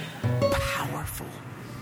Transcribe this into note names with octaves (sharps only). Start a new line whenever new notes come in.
B2
C#5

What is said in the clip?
powerful